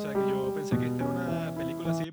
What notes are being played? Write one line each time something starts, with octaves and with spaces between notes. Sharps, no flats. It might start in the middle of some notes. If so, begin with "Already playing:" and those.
Already playing: G#3
G3
G3
B2
C#4
E3
E4
E3